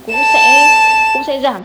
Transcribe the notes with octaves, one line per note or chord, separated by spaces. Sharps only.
A5 E7